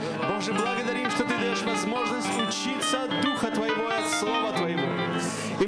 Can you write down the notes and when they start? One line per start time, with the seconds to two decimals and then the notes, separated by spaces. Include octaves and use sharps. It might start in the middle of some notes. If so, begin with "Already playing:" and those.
0.22 D4 G4
0.51 G3 G#4
0.66 G4
0.80 D4
1.05 G4
1.09 D4 G#4
1.30 F4
1.38 G3
1.53 G4
1.67 D4
1.74 G#4
1.96 D4 G#4
2.25 G3
2.39 D5
2.54 D4
2.82 D4 D#5
3.11 D4
3.26 D5
3.40 D4
3.69 D#4 B4
3.91 G4
3.98 D#4
4.13 F5
4.27 C4
4.34 D#5
4.56 F3 G4
4.78 G4
4.85 F3
4.99 G4
5.13 C4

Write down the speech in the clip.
Боже, благодарим, что Ты даешь возможность учиться от Духа Твоего и от Слова Твоего. И